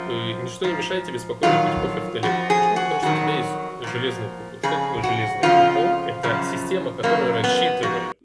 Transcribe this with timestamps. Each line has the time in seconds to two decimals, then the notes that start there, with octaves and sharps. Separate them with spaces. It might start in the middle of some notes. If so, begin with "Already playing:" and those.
Already playing: F#2 F3
0.64 G#2 F3
1.43 F2 D#3 F#3 F4
2.23 F2 F3 F#4
2.50 G#4
2.76 F#4
3.03 F2 D#3 F#3 F#4
3.84 A#2 F3
4.63 F2 C#3 G#4
5.03 F#4
5.43 F2 C#3 F3 F4
6.23 F#2 C#3 F3
7.03 F#2 C#3 F#3 A#3
7.44 B3
7.83 G#2 F3 F#4